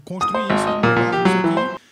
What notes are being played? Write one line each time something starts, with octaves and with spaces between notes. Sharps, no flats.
D#6
C5
G#1
D#5
A#2
A#2
G4
F#3
E3
C5